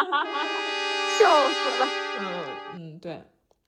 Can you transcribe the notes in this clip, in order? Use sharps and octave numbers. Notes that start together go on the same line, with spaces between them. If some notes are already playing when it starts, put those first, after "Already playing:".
D4 G4 G#4